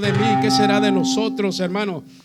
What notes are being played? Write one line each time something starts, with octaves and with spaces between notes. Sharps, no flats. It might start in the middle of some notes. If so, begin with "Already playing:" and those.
C#3
C3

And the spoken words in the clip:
de mí? ¿Qué será de nosotros, hermano?